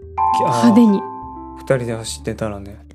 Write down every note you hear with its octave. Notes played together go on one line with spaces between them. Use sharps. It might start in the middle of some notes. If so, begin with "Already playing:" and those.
G5 A5 B5 C6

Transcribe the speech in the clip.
日。派手に。2人で走ってたらね。